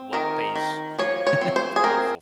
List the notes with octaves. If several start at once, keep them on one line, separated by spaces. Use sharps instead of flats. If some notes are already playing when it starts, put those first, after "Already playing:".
Already playing: C4
D#3 A#4
D#3
F3 C#5
C#5
C4
C5
G#4
C4 A#4